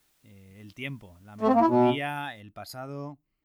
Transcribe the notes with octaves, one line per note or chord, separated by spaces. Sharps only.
A3
C4
A#3
E4
B2